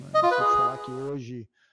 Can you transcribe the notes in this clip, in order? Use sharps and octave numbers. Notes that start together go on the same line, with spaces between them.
D#5
F4
B4
G#4